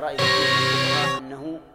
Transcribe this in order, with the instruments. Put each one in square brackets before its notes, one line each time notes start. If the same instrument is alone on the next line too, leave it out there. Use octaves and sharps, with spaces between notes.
[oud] C3 [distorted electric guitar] E3 G4 [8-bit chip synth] C#5 [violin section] F6 A#6